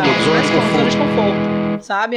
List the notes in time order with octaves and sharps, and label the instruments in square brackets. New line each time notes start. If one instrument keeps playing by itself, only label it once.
[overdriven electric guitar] E3 G#3